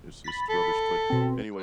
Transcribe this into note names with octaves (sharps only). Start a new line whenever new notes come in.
B5 A6 B6
A4
B2 C4